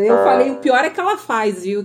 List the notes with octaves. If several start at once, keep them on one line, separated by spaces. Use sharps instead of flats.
G2